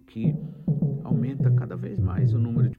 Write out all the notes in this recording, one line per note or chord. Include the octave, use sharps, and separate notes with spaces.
D3
C#3
C#3
C#3
B2
F#2
B2
A2
B2